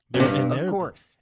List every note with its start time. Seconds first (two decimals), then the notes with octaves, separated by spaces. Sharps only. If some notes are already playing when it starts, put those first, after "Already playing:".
0.14 F#2
0.20 C3
0.26 G2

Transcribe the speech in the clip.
They're, and of course.